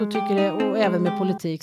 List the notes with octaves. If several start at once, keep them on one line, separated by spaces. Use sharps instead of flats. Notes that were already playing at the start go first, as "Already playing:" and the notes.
Already playing: G#3
G4
D#4
C4
G#3
G4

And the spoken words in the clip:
och, tycker det, och även med politik